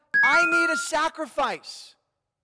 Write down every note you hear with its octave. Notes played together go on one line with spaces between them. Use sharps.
G#6
C#7
F6
D#7
F6